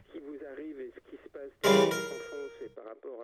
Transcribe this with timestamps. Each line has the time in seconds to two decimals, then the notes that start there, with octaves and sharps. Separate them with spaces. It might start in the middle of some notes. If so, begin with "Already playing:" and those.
1.64 C#3 E3 G3 G#3 A#4
1.91 A#4